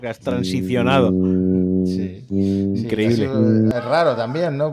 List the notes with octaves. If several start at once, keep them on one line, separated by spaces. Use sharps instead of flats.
F#2
F#2
G2
A2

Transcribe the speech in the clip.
Que has transicionado. Sí. Increíble. es raro también, ¿no?